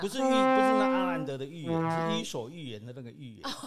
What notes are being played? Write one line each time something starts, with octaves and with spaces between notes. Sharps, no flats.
C4
E3